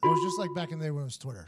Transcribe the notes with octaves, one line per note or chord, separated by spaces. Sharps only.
F4 F#4 B5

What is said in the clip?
That was just like back in the day when it was Twitter.